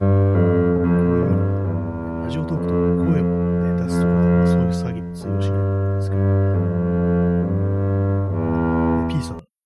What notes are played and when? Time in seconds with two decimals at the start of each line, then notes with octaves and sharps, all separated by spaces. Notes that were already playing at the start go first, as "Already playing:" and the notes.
Already playing: G2
0.34 F2
0.79 F2
1.23 G2
1.67 E2
2.55 F2
3.00 F2
3.88 F2
5.21 G2
6.09 G2
6.54 F2
7.42 G2
8.30 E2